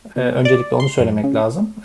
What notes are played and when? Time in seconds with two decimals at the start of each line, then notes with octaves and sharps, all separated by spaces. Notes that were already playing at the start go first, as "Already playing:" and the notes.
0.16 B2
0.45 D5
0.80 C6
1.00 F#2
1.24 C#3